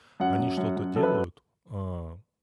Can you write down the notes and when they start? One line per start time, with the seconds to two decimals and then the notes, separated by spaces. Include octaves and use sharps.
0.20 F#2 F#5
0.40 F#2
0.57 F#2
0.77 F#2
0.96 F#2 A4
1.03 B4